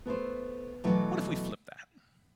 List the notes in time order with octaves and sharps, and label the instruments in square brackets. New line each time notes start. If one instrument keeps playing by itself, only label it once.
[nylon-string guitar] A3 E4 A4 C5 [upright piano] B3
[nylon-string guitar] B2 F#3 A3 [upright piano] E3